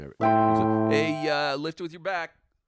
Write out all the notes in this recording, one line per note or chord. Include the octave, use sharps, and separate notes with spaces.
A2 E5 G5 C6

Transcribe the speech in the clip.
It was like, "Hey, uh, lift with your back.